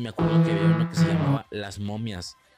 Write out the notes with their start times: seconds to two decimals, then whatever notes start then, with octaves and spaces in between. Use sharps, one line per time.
0.19 E3
0.97 E3
1.09 D#3
1.21 C#3